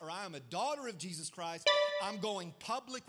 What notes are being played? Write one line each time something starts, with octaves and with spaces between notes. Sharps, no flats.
D5 B5 A6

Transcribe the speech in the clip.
or i am a daughter of jesus christ. I'm going public